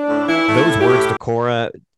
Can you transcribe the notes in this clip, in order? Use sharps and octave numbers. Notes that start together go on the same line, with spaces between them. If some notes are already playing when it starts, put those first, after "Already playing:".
Already playing: D4
A2
E3 E4
A3
E4
A2
G4
A2